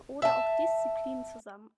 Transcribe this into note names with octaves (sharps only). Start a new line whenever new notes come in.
E5 A5